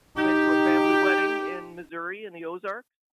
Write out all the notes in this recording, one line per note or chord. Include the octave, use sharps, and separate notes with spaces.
D#4 G4